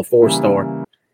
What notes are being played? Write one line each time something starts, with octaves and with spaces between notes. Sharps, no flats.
C#3 E3 G3 A#3 E4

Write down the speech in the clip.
a four star.